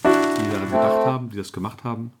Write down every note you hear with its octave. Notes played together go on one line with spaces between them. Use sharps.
D4 E4 F#4
A3 C4